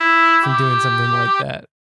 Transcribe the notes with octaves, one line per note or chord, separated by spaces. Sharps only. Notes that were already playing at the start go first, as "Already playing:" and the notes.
Already playing: E4
G4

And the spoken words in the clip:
from doing something like that